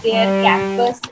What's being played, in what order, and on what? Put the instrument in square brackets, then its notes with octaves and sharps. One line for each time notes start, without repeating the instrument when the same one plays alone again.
[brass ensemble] G3